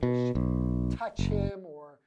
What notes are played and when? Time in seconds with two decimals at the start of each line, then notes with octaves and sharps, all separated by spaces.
0.03 B2
0.35 B1
1.19 F#1